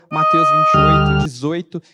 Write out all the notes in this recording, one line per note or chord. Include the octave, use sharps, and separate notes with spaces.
D#5
D2 G3 F6